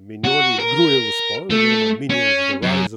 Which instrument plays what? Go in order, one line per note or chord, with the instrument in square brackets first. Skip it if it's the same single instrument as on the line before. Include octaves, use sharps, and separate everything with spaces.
[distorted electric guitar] F#4
A#4
A3
C#4
F#2